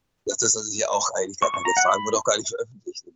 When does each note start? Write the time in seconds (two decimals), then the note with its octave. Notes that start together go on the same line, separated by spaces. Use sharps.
1.42 C#6
1.54 C#6
1.65 A#5
1.77 F#5
1.88 B5